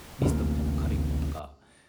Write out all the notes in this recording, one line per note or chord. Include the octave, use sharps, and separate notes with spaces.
A1 D2 C3 A#3